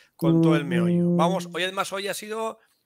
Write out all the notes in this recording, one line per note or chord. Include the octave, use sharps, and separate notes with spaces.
E3
F3